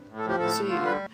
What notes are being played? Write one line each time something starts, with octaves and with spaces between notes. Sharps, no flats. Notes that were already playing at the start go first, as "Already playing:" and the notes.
A2
A4
F3
G4
A2 A4
A3
D3 F4
G3 B4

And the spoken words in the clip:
所以，